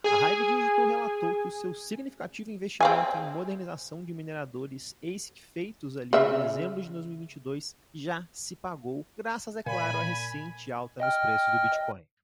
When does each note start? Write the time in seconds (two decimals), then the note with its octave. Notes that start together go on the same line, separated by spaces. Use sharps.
0.04 G#4 G#5
2.80 C4 F5 G#5
6.13 C#3 E5
9.66 A#2 G#5 B5
11.00 D#5 G5 F6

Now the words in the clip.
A Hive Digital relatou que o seu significativo investimento em modernização de mineradores ASIC feitos ali em dezembro de 2022 já se pagou, graças, é claro, à recente alta nos preços do Bitcoin.